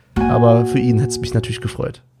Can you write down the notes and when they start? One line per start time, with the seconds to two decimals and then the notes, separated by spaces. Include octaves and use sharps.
0.16 A#3 F#4 G#5